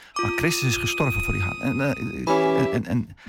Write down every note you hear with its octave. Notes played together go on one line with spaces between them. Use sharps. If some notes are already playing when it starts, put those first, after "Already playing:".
F4 D6 D#6
E3 C#4 G4 E5 B5